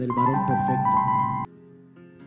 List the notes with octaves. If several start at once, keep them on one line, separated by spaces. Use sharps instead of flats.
C6
B5
A5
G3 G5
G5
C3 A5
B5
C6
C3
B5
C6